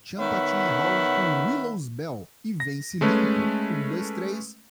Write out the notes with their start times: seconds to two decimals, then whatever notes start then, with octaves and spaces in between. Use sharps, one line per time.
0.18 D#3 B3 C#5 E5 F#5 B5
2.60 A#6
3.01 G#3 A3 C#4 B4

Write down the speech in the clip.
Champa atinge Holland com Willow's Bell e vence limpo. 1, 2, 3,